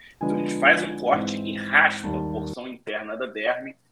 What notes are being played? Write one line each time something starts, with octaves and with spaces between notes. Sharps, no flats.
D3 F3 G#3 B3 D4 G#5
G#2 E3 G#3 C4
D#2 D#3 G3 A#3 A5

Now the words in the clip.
Então a gente faz um corte e raspa a porção interna da derme.